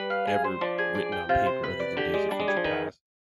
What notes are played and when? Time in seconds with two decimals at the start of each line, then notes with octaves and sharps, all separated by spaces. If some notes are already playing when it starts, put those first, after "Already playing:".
Already playing: G3 B4
0.10 F5
0.27 G#4
0.44 C5
0.61 F3 D4
0.78 G#4
0.95 D5
1.12 G5
1.29 C3 F4
1.46 C5
1.63 B4
1.80 D5
1.97 D3 G4
2.14 G#3 D5
2.31 G3 D4
2.40 G#3
2.48 G3 G#4
2.57 F3
2.64 D#3 B4